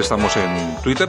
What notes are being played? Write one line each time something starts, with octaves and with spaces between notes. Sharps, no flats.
F#4 D5 E5 G#5 A#5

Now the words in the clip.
Estamos en Twitter,